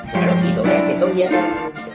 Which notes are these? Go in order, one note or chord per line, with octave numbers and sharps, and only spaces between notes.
G2 F3 G#3 F4 G4 C#5
F#3 D4 E4 G4 D5
D#4 F4 A4 F5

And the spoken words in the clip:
Claro, y Dona, que Doña en,